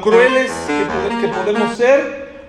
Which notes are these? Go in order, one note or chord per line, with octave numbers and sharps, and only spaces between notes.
F#3
C5
E2
D3
D#2
A#3
A2
A#3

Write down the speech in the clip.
crueles que, podemos ser,